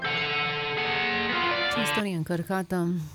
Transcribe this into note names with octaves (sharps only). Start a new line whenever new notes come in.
A4 F#5
G#4 F#5
B3 F4
D5
D3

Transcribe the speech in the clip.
Ce istorie încărcată,